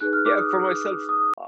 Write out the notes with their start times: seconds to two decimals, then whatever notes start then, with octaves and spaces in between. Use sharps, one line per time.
0.01 D#4 G#4 B4 F#6
0.13 F6
0.26 D6
0.37 D#6
1.09 D#6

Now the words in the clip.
yeah, for myself,